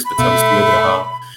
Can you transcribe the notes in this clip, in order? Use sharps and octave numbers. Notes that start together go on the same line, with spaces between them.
B5
B2 A3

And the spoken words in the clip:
specialistů, je drahá.